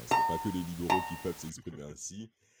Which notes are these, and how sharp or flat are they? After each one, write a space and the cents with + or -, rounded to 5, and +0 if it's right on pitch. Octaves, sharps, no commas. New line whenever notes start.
A#5 -35
A#5 -25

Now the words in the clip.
hein. Ce n'est pas que les libéraux qui peuvent s'exprimer ainsi.